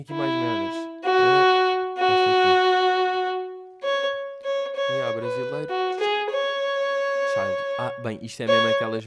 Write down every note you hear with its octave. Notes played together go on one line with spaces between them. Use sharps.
E4
F#4
F#4
C#5
C#5
C#5
B4
F#4
G#4
C#5
C#5